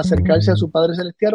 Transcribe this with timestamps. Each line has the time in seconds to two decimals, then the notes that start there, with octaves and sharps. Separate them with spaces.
0.04 F#3
0.15 F2
0.25 F#3
0.35 G#2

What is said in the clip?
acercarse a su Padre Celestial